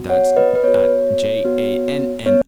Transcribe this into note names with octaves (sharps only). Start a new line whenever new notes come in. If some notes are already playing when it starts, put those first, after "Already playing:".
Already playing: B3 F#4
C#5 F#5
B4 D#5
B4
B3 F#4 C#5
B3 F#4
B3 C#5